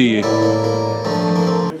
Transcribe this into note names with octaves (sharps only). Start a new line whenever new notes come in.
A2 G3 A#3 E4
A#3
A#3
G2 F3 A3
A#3
C4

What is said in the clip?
you. You'll